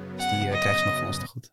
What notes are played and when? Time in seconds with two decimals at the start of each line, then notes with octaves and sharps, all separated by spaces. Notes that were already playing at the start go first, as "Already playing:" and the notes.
Already playing: F#2 C#3 F#3 B3
0.19 F#5
0.52 D#5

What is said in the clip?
Dus die eh, krijgen ze nog van ons te goed.